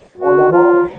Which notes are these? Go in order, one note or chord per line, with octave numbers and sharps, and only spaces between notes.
F#4
F4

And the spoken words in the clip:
آدما